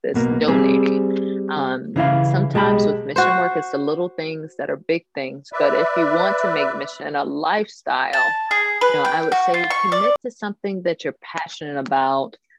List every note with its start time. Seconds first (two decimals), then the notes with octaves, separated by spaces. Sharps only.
0.14 B1 B2 A#3
0.48 G3 C4 G#4
1.96 C#3 E3 E4 F5
2.54 B1 G#3 G4 A5 B5
3.16 F#4 C5
5.53 B4 D5 E5
8.13 A5
8.51 G#4
8.81 B4
9.05 G5
9.32 F#4
9.54 F4
9.70 C#6
9.92 D5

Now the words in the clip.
it's donating. Um, sometimes with mission work, it's the little things that are big things. But if you want to make mission a lifestyle, you know, I would say commit to something that you're passionate about.